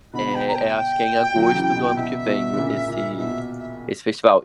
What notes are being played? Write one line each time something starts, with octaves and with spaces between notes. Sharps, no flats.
B2 D3 B5
G5
A#5
G5
D3 F#3
C#3 E3
B2
B2 E5
B2
D3
A#2 C#3
A#2
B2 E5
E5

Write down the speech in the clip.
É, é, acho que é em agosto do ano que vem esse, esse festival.